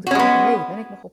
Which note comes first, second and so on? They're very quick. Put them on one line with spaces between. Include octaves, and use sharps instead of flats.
F#4 C#4 G#3 B3